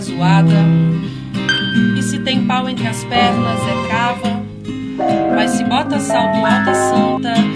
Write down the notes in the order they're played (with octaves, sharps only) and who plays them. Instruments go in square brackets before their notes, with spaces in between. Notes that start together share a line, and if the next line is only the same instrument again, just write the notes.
[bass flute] E3
[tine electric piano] G6
[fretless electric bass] F#2 F3 G#3 [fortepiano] G4 D5 [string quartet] C5
[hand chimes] E4 G4 D5 D#5 F5 F#5
A3 B3 C4 C5 F5 G6
C#4
E5 A5
A#5 E6 F#6 G#6 A6
F#4 D#5 G5 C6